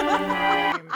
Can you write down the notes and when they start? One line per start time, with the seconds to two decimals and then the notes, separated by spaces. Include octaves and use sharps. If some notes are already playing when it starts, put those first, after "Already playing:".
Already playing: D4 G4
0.29 D4 F4 G#4 G5 B5